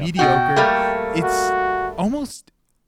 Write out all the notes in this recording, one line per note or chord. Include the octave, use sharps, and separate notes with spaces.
B2 F#4 G5
G3 A3 A#3
F#4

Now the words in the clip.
mediocre. It's almost